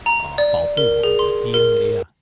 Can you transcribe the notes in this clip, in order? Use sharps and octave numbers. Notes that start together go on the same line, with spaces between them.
A#5
D5
A#4
G#4
C6
A#4